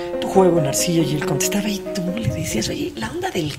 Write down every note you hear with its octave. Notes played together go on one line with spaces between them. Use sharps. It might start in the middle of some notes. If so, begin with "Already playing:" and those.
Already playing: F3
C4
C4
D#4
C4
F#3
F#3
D#4
F#3
D#4
C4
D#4
F3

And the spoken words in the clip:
tu juego en arcilla, y él contestaba, y tú le decías, oye, la onda del